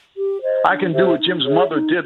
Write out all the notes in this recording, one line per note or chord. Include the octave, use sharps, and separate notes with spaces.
G4
C5 D#5
D4
G4 C5 E5
D#4
G#4 C#5 E5
D#4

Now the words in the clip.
I can do what Jim's mother did.